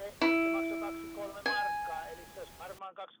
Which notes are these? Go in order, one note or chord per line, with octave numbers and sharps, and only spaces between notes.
E4
G#5